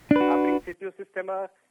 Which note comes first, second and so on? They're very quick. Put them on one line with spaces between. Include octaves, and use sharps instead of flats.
D4 B4 F#4